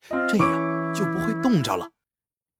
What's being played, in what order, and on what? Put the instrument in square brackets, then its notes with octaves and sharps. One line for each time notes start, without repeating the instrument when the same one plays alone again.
[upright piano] C4 D#5 [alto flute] F4
[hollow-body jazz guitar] E3 C#4 [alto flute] E4 [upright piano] C#6 D6 D7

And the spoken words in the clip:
这样就不会冻着了。